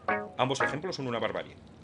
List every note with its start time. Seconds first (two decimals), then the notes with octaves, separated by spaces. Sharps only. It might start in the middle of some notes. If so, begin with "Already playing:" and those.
0.08 G#2 G#3 D#4 C#5 F#5
0.60 A#2 A#3 C#4 D#5 G#5